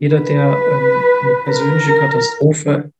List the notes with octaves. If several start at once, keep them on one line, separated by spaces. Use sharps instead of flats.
B4
A#4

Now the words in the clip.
jeder, der ähm, eine persönliche Katastrophe